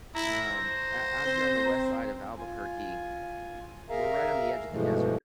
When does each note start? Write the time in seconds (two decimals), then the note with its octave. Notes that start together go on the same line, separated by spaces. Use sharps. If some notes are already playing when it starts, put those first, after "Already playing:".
0.15 E4 A#5
0.50 C5
1.26 C4
2.38 F4 G#5
3.90 G#4 A#4 E5 F5 A#5
4.71 G2 B2 E3 F3 G#3 A3